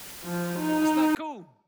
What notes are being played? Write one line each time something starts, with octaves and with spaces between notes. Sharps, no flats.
F3
D#4